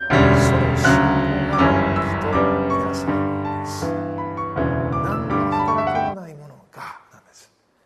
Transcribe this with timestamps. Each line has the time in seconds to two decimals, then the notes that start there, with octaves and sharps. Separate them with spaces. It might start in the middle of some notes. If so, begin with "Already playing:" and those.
Already playing: G6
0.10 E1 D2 D3 G3 C#4
0.84 D2 C#3 F#3 F#6
1.53 D6
1.58 G1 F#2 E3 G3 C#4 E6
1.96 E6
2.33 F#2 C#3 G3 B3 D4 D6
2.70 C#6
3.07 G2 D3 G3
3.45 A5
3.81 G2 E3 B3
4.18 B5
4.37 C#6
4.56 E1 D2 C#3 E3
4.92 D6
5.11 E6
5.30 G2 D3 G3 D6
5.52 A5
5.59 B5
5.68 C#6
5.78 E5
5.87 F#5
5.95 G5